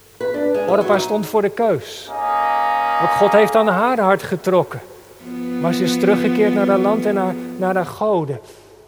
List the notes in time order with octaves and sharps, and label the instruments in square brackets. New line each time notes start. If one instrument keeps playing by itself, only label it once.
[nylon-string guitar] B4
D4
G#3
E4
F#3
D#4
[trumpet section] A#3 C#4 D#4
[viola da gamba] F3 B3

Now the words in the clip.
Orpa stond voor de keus. Ook God heeft aan haar hart getrokken. Maar ze is teruggekeerd naar haar land en naar, naar haar goden.